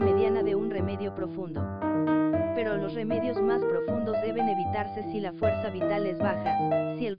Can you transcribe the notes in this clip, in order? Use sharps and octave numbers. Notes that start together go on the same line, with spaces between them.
G2 G4
E3
G2
E3
G2
D#4
D#3
D#4
G2 E4
D#3
G#2 E4
G4
E3
A#4
G#2 D#5
E5
E3
G5
G2
E3
G2 E5
E3 D#5
G#2 D#5
G5
D#3
E5